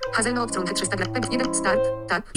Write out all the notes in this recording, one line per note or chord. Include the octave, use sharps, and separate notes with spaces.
C5
A2 B4
F3 G#3 C#4 E4
A2
F3 G#3 C#4 E4
A2 C5